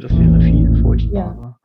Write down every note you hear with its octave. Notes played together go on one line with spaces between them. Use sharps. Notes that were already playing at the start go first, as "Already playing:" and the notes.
A1 E2 A#2 E3